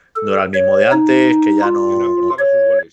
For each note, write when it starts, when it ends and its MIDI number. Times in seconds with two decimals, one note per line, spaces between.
0.16 0.39 69
0.54 0.92 73
0.92 1.61 63
1.63 2.30 65
2.39 2.79 73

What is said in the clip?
no era el mismo de antes, que ya que no, no aportaba sus goles.